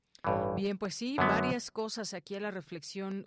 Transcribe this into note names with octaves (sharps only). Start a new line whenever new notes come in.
A1 G2 E3
F#2 D3 F#3 B3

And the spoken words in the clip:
Bien, pues sí, varias cosas aquí a la reflexión.